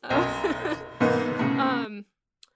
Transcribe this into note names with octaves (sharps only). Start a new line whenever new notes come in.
B1 F#2
G#2 E3 A#3 B3 D#4
A2 C#3